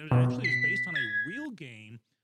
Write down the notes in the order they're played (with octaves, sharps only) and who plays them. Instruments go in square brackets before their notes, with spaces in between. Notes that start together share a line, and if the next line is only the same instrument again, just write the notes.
[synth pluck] B2
B6
G#6